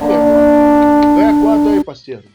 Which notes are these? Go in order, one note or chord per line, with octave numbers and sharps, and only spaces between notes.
D3 A#3 D4